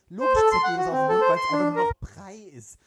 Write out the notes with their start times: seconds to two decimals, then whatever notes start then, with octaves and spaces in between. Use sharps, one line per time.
0.20 C5
0.36 A4
0.52 C6
0.64 F#5
0.77 F#4
0.92 C4
1.09 A4
1.21 C5
1.36 C6
1.52 D4
1.76 A#4